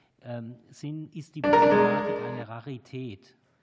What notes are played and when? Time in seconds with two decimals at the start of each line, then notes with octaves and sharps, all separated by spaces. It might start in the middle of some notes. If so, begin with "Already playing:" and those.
1.44 D4
1.53 A#4
1.62 D4
1.71 G#3